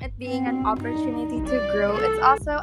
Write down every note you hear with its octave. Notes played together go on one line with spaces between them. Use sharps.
C4
D#4
D5
A4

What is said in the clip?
it being an opportunity to grow, it's also